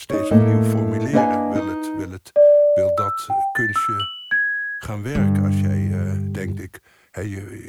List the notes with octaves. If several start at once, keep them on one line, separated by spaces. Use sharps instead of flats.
D#4 C#5
A2 A3 A#3 A4 D#5
A#3 D4 B4 D#5 F5 G#5
D#4
D5
E6
G5
A6
E6
F#7
G#6
G2 D3